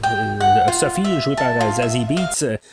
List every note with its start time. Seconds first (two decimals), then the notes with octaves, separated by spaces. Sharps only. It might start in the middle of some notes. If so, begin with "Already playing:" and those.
0.03 G5
0.40 F#5
0.68 F4
1.04 E5
1.37 A5
1.61 F4
1.82 E5
2.17 F5